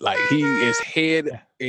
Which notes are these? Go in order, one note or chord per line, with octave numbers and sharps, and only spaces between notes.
B4
A#4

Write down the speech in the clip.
Like he is head Yeah.